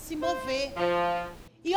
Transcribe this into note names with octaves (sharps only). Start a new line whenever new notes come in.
C5
F3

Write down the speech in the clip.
se mover. E